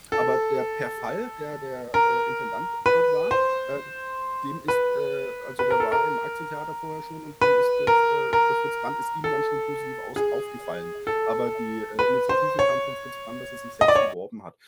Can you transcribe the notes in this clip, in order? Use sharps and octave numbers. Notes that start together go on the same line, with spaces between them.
A4
A#4
B4
C5
B4
B4
A#4
A4
A#4
B4
A#4
A#4
A4
G#4
A4
B4
C5
C#5
D#5
D5
C#5